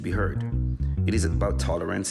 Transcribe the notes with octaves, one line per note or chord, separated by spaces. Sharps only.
F#1
A#2
B1
C#2
F#2
E2
B1
C2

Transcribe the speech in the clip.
be heard. It is about tolerance,